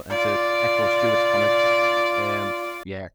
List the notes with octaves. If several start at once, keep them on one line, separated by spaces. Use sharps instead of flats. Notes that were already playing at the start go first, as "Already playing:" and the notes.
F4 D5